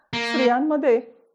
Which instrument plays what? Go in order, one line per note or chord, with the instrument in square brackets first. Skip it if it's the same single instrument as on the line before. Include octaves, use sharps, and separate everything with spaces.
[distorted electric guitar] A#3